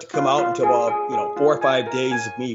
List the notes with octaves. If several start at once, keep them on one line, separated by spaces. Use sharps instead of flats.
F4
F4
G#4
G#4
G#4
F4
G#5
A#4
G#5